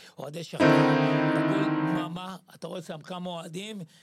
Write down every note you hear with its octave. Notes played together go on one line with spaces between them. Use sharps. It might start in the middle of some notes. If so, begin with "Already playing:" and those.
D3 D#3 C4 D#4 E4